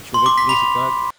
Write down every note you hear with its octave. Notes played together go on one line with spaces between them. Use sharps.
C6
D6
B6
B5